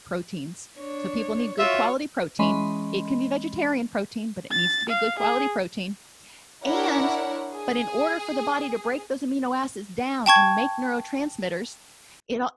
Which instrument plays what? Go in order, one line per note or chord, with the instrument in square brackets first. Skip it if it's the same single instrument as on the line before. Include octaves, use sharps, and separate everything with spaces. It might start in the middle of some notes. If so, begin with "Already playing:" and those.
[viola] D4 C#5
[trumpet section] F4 E5 [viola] F#4 C#5
[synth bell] E3 G#3 C#4 D#5 B5 C6
[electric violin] A6
F5
G#4
[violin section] D4 E4 A#4 C#5 F#5
G#4
[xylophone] G5 A5 C#6 G#6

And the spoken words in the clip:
proteins. So people need good quality protein. It can be vegetarian protein, but it needs to be good quality protein. And, but in order for the body to break those amino acids down and make neurotransmitters, it,